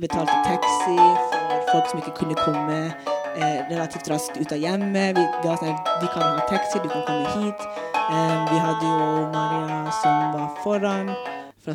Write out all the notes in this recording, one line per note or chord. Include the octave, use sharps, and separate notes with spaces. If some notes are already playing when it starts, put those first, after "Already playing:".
D3
D3 G#5
B3
D3 B5
F#3
E3 A5
B3
E3 G#5
B3
E3 F#5
B3
E3
E3
C#3 E5
F#3
C#3
C#3
F#3 D5
C#3
C#3 F#5
C#3
C#3
C#3
B3
C#3
C#3
G#3
C#3
C#3
B3 G#5
B3
F#3
F#3
B2 E5
B3
B3 E5
B2
G#3 G#5
E3
B3
B3
G#3
G#3
G#3
E3
A3 G#5
A3
A3 E5
A3 E5
A3
A3
B2
B2
A3
F#3
F#3
A3
A3 F#5
F#3
D3
F#3
C#3
E3
B3
C#3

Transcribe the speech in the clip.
betalte taxi for folk som ikke kunne komme eh, relativt raskt ut av hjemmet. Vi, sånn, vi, kan ha taxi, du kan komme hit. Um, vi hadde jo Maria som var foran, fra